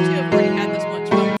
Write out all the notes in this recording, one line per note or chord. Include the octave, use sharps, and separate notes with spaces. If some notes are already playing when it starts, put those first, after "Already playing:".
Already playing: E3 F#3
F#3 G#3
G3 A3